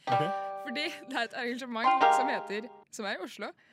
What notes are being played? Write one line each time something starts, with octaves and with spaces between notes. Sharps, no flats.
G3 G4
F4 G5 C6
G#3 G4 A#4 F5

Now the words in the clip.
ok. Fordi det er et arrangement som heter, som er i Oslo,